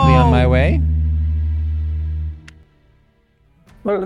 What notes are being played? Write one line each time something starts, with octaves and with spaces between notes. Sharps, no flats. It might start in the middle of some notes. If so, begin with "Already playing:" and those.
D#2 D#3 B3